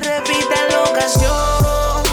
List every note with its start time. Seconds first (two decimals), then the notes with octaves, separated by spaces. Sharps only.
0.18 C4 G4 B4 C5
0.69 E4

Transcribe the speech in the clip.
repita la ocasión.